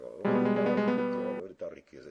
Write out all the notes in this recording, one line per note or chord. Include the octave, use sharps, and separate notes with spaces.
B2 G3 G#3
B3
G#3
G#3
B3
G#3
B3
B3